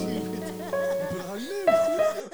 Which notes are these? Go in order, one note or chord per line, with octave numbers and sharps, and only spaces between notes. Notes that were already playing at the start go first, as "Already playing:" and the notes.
Already playing: G#2 F#3 A3 D#5
C#5
E5
D#5